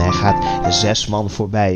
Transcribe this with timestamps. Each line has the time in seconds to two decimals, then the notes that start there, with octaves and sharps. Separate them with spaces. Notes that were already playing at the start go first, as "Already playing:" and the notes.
Already playing: F2 D3 F3 C4 C6
0.09 D6
0.28 A5
0.46 G5
0.64 F5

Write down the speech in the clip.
Hij gaat zes man voorbij.